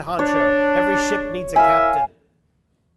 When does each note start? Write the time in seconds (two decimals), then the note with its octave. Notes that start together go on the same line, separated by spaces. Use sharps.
0.19 D4 C#5
1.56 E4 A#4 E5 F5 G#5